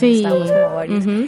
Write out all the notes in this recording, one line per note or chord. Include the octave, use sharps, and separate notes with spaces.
C5
D5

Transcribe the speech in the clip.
Sí. estábamos como varios.